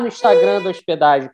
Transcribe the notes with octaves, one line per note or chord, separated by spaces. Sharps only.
B4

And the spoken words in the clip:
no Instagram da hospedagem?